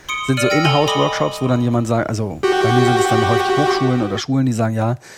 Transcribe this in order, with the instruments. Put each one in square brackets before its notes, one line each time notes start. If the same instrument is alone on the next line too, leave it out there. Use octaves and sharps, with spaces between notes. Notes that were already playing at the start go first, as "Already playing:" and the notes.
[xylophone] C6 D#6 C#7 D7
D5 F6 C#7 D#7 F#7
G5 E6 A#6 C#7
A4 G#5 C6 F7 G7
D#5 B5 C6 D6 D#6
[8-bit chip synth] F#4 G4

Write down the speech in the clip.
sind so In-house-Workshops, wo dann jemand sagt, also bei mir sind es dann häufig Hochschulen oder Schulen, die sagen, ja,